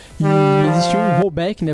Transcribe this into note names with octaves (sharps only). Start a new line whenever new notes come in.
G3
F3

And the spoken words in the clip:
E existia um rollback, né?